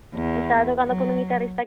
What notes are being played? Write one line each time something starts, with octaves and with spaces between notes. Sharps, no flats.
E2
F#3